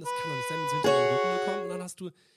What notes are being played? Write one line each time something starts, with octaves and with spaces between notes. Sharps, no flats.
B4
F#4 G#4 C#5